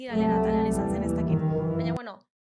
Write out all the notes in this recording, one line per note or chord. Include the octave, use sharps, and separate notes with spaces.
C2 C3 F#3 A3
D#2 E3 G3
E3
F#2 D#3
E3